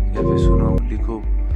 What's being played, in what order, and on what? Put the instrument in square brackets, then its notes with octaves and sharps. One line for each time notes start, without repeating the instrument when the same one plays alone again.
[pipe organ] F2 C3 D#3 F#3 F4